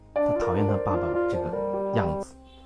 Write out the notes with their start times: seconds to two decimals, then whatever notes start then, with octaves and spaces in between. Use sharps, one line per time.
0.16 D4 D5
0.36 F4
0.42 A#4
0.55 D4
0.68 C5
0.90 D4
0.94 F4 C5
1.14 F4 D5
1.33 F3 C5
1.53 G3 A#4
1.74 G4
1.93 G4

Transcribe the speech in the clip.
她讨厌她爸爸这个样子，